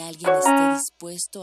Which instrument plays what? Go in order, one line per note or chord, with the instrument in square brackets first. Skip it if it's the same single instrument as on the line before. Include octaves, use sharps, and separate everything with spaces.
[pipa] D3 F#4 C#5
[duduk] C#4 [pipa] A#5